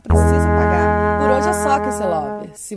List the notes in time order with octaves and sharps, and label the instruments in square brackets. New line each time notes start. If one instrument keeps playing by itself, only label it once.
[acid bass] E2 [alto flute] G#3